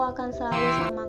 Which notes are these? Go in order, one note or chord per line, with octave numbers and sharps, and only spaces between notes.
E3 G5 C6 E6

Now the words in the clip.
akan selalu sama